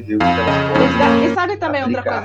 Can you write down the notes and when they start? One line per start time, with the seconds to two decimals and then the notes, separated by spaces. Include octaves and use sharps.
0.20 F2 F5
0.47 C#3 D#5
0.75 F2 C#4
1.02 A#3 C#4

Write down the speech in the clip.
ver o que, que, elas podem. E, e sabe também aplicar.